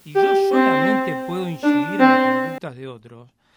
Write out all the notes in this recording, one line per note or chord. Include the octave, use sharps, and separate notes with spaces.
G4
C4
D4
C4